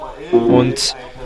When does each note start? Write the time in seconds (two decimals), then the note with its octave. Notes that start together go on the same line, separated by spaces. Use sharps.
0.33 A#2 F4
0.48 F#2